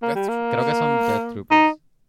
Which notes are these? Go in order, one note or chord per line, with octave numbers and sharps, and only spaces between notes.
A#3
G3
A#3
D#4